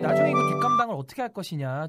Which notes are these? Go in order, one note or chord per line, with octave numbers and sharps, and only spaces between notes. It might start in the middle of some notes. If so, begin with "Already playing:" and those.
Already playing: G2 D3 F#3 B3
E5
D6
D6